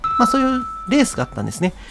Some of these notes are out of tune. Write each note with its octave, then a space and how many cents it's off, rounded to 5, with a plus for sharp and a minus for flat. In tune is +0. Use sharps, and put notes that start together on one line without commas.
E6 -5